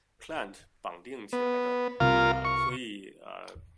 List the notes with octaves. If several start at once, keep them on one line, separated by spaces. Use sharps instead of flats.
B3
C2 C3 F4 A#4 F5
C#6